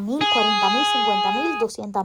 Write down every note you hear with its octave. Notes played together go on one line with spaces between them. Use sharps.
G#4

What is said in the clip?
mil, 40 mil, 50 mil, 200